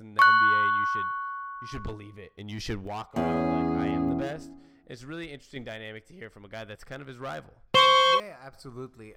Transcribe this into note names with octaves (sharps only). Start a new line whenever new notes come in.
C#6 F#6
E2 C#4 G#4
C5 C#6